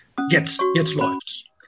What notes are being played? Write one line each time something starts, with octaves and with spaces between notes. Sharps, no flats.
C#4 D#6
F#4 C#5 C#6
C#4 B5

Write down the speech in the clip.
jetzt, jetzt läuft's.